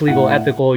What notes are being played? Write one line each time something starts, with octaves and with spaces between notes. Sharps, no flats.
A2 F#5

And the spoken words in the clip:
legal, ethical.